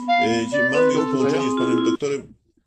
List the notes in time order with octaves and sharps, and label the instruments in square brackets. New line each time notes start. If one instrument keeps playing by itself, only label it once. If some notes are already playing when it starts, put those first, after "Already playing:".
Already playing: [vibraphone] B3
[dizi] F5
D5
[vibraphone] C4 [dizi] B4
[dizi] A4
G#4
[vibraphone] C4
F4
E4
E4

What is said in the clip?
Y, Mamy Do już połączenie z panem doktorem